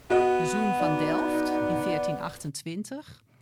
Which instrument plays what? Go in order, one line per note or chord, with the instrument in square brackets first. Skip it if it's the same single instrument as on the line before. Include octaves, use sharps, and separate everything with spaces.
[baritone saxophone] B3 [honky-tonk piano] F#4 D#5 [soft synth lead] F#5
[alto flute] D#4 [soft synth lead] D5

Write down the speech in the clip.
de Zoen van Delft in 1428.